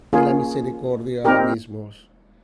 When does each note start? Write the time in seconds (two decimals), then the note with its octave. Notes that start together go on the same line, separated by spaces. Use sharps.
0.13 A#3 C#4 F4 G#4
1.25 C4 D#4 G4 A#4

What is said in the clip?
y la misericordia mismos.